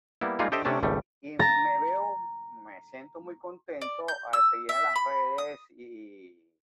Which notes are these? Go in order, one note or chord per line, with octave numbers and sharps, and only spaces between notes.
G3 A#3 B3 E4
G3 G#3 A#3 D#4 F4 G#4
G4 A4 C5 D#5 E5 G5
C3 A3 C#4 D4 A5
G#1 C#2 G3 A3
A#5 A6 A#6
D5
G6
E6
E5
B5
D#6